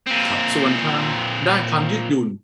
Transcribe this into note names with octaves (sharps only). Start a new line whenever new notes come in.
A#2 C4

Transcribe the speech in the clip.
ส่วนทางด้านความยืดหยุ่น